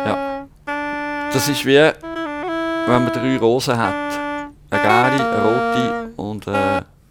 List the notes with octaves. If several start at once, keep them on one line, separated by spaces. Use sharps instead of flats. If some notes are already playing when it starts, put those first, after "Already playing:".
Already playing: C#4
D4
E4
E4
D4
F#4
E4
D4
D4
F#4
D4
A#3
C#4